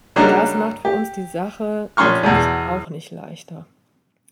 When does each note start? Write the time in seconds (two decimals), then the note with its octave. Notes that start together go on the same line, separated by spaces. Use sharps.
0.16 C#3 F#3 G3 A#3 D4 D#4
0.85 G4
1.97 A#1 C#4 C6 C#6 F6
2.23 E2 B2